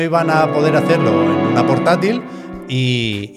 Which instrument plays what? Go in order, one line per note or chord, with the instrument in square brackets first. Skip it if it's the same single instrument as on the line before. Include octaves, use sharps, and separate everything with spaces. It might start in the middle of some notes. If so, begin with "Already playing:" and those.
[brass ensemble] D3 E3 [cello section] F#3 C4 F4 [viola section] B3 E4 C#5